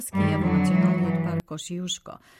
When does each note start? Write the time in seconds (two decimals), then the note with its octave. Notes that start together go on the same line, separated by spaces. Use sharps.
0.13 G2 D#3 G3
0.43 F2 D3 F#3
0.72 G#2 E3
1.01 G2 E3